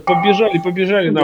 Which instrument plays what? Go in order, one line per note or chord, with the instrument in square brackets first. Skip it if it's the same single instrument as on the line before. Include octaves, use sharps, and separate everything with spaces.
[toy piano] G5